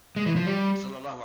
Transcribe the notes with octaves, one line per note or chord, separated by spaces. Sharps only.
G#3
E3
F3
G3